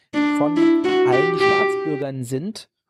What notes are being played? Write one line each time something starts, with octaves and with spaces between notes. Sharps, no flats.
D4
E4
F#4
G4
G4